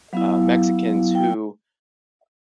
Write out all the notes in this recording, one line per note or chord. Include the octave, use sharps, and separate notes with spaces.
F#3 B3 E4 F5
G5